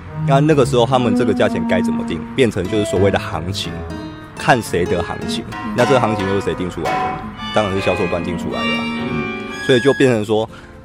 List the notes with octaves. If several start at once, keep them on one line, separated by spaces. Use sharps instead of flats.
D#3
C#2
B3
A#3
E4
G#2
E2
D#4
A5
C#3
G#4
A#3
G#2
D3 C5 F#5 A#5
C3 B3
E2 A2 D3 G3 A#3 F#5
F#5 A5 D6
F3 G4 D5 G#5 C6 D#6
F2 F#3 A#3
D#2 A4 C#5 A#5 D6 E6
C#4 F#4 G4
A5 G#6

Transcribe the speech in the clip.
那那个时候，他们这个价钱该怎么定，变成就是所谓的行情，看谁的行情。那这个行情又是谁定出来的？当然是销售端定出来的。嗯，所以就变成说，